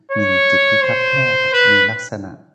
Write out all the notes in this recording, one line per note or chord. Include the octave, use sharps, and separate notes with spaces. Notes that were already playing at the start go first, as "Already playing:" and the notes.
C#5
C5
B4